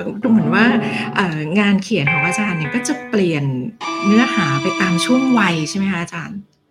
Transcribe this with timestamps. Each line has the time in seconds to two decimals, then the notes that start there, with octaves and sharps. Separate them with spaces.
0.22 B2 E4
0.40 D#3 F3 A#3
0.60 A2 G#3 C4 G4 G#4
0.76 B2 D3
2.07 G#4 C5 G5
2.65 B3
3.81 E4 D6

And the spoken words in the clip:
ดูเหมือนว่างานเขียนของอาจารย์เนี่ยก็จะเปลี่ยนเนื้อหาไปตามช่วงวัยใช่ไหมคะอาจารย์